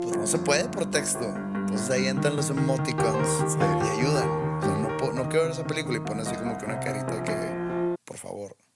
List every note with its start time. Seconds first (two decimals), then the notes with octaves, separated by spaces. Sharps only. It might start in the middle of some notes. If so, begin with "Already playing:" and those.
Already playing: F3 F4
0.11 G1
0.33 F2
0.52 G1
0.74 G2
0.93 G1
1.15 G1
1.35 G2
1.55 G2
1.76 G1
1.96 G2
2.17 D#3
2.38 D#3
2.57 D#3
2.79 D#3
2.98 D#2 G4
3.14 C5
3.19 D#3 A#4
3.39 D#3 G4
3.60 D#2 F4
3.80 D#2 G4
4.01 D#3
4.15 G4
4.21 D#2 A#4
4.42 D#3
4.62 D#2 G4
4.83 D#3
4.89 A#4
5.04 D#3
5.17 D#5
5.23 D#3
5.44 C3
5.65 D#3
5.86 D#3
6.05 C2
6.26 C2 D#5
6.46 C2
6.67 C3
6.87 C3
7.08 A#1
7.28 A#1
7.48 F3
7.70 F3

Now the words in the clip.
Pues no se puede por texto. Entonces ahí entran los emoticons Sí. y ayudan. O sea, no, no quiero ver esa película y pones así como que una carita de que, por favor.